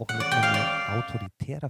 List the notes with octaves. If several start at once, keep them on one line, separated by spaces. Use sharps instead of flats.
F#5
D5
G5
F5
D5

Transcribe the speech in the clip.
auch nicht mal mehr autoritärer